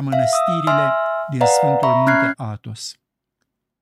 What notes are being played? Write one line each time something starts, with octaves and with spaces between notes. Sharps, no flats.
E5 F5
D#6 E6
D#5 E5 G#5 C6 E6 F6
B4 D5 D#5 F5 F#5 A#5
E5 A#5 B5 C#6
C#4 F6 F#6 G#6 C7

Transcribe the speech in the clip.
mănăstirile din Sfântul Munte Atos.